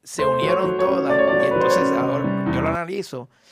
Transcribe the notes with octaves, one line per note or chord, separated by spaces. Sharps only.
A3 C5
F#3
C#5
F#3
C#5
C#4
A3 D5
C#5
D5
F#3
C#5
B4
F#3 C5
C#5
C#4
C3
G3
E2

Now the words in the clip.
se unieron todas y entonces ahora yo lo analizo.